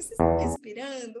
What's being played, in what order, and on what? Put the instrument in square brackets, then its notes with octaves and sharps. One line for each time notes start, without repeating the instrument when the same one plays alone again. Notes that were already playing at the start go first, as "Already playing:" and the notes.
[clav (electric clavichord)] E2